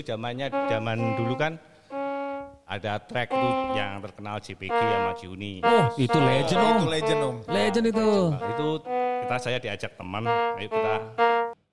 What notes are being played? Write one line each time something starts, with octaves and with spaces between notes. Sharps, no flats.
C#4
C4
C#4
C4
A#3
A#3
A#3
A#3
A3
A#3
A3
A#3
B3
A#3
A3
A#3